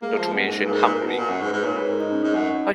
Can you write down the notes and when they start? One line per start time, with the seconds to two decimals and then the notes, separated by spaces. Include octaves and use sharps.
0.02 G#3 A#3
0.18 F3
0.26 A#3
0.33 F#2
0.48 G#2 G#4
0.59 B4
0.65 A#2
0.71 G#2 A#4
0.84 A#2 B4
0.94 G#2 A#4
1.06 B2
1.18 A#2
1.29 F#2
1.41 G#2 B4
1.53 G#2 B4
1.64 A#2 C#5
1.76 G#2 B4
1.89 A#4
2.00 D#4
2.12 C#4
2.22 G#2 D#4
2.34 F#2